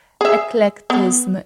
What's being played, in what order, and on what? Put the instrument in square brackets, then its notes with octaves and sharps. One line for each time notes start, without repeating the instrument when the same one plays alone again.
[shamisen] G#4 E5
B3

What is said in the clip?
eklektyzm